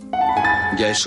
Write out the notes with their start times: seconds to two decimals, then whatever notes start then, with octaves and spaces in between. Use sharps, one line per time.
0.13 F#5
0.21 A5
0.29 B5
0.37 G#5
0.45 A6